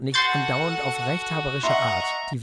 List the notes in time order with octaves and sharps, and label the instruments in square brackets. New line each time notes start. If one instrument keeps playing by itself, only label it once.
[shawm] F#4 [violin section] A4 F#5 [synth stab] C6 G6 A6
[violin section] D#5 F#5 C#6 [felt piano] E5 C6 [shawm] A#5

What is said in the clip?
nicht andauernd auf rechthaberische Art die